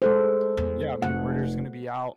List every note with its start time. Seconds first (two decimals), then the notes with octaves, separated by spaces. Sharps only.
0.02 G#3 A4 C5
0.57 E2
1.02 F1 F#5